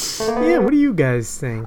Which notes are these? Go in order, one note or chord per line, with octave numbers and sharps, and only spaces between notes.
A3
A#3
B3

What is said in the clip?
Yeah. What do you guys think?